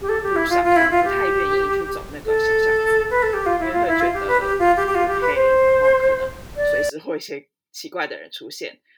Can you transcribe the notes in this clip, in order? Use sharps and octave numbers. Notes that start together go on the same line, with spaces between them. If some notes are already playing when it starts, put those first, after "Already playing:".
G4
A4
G4
E4
F4
F4
E4
F4
G4
A4
B4
A4
G4
F4
E4
F4
E4
F4
G4
B4
G4
F4
G4
G4
F4
G4
B4
C5
D5